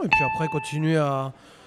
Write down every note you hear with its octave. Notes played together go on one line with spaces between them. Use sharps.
A5